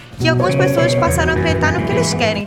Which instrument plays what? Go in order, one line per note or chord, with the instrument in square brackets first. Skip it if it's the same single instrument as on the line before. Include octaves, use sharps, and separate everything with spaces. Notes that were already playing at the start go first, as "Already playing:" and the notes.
[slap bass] B2 [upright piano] F#3
[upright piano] C#5
[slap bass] C#3
[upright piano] C#5
[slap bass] B2 [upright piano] C#5
[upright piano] B3
[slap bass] E2
[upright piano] F#3
[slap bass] F#2 [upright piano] E3
[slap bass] F#2 [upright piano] E3
[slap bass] F#2
[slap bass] G#2 [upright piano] E3
[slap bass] G#2 [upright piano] E3
[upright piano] B3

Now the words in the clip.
que algumas pessoas passaram a acreditar no que eles querem.